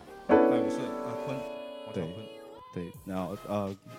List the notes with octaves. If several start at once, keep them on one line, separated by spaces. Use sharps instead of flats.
B3 C#4 D4 E4 A4 B4